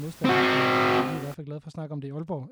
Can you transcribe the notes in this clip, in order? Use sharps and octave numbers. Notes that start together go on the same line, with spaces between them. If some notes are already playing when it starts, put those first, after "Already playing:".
C4 F#4